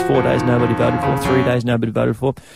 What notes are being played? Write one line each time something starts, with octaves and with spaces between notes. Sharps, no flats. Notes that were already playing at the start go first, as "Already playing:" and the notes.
Already playing: F3 F#4
F2
D#3
F2
D#2
C#3
F#2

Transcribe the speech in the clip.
Four days, nobody voted for. Three days, nobody voted for.